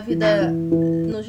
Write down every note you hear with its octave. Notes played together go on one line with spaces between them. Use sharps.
E3
E3
E3